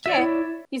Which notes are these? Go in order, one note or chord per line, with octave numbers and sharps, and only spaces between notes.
E4 C#5 D5 E5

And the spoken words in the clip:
quer e